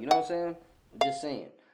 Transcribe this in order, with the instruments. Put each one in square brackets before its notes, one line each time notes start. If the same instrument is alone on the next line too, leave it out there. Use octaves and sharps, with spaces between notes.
[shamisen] F#5
F5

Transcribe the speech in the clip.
You know what I'm saying? Just saying.